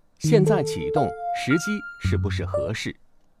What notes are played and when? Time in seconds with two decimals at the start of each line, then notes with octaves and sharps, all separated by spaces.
0.24 D#3
0.47 A4
0.96 F5
1.51 F6
2.05 F#2
2.54 D5